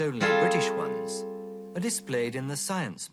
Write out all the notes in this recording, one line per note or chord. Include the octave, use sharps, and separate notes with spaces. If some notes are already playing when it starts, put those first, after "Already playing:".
G3 C4 F4 G#4 A4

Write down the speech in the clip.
only British ones, are displayed in the Science